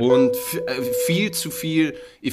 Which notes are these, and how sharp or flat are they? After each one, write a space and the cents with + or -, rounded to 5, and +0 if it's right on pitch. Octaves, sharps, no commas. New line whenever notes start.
B4 +5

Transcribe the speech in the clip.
Und äh, viel zu viel, ich